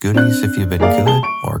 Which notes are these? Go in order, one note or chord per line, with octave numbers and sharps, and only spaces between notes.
C4 D4 F#6
A#3 G#4 A#4 D5 F5
G#4 A5 G7
C#6 D7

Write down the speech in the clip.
goodies if you've been good or